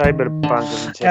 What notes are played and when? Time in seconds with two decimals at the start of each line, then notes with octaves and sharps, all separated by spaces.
0.04 D#3
0.43 D3